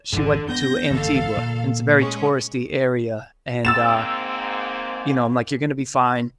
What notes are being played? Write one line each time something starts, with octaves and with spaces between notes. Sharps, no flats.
G#1 F2 D3
B3 D4 G6 A#6
A1 G2 D3 A4 F5
A#2
G#3 C#4
G#2 A#3 C4 E6 A6 E7